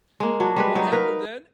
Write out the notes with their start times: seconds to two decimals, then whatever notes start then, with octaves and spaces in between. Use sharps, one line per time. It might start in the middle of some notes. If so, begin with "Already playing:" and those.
0.20 G#3 A#3
0.40 F#3 D4
0.56 G3 G#3 B4
0.75 F#3 D#4
0.92 A#4 B4 F5